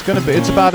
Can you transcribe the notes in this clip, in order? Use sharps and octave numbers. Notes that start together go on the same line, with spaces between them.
C3 C4
C4
A#2 A#3 C#4